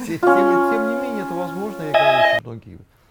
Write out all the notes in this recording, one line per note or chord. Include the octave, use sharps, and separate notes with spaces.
C#4 F4
D#5 E5 G#5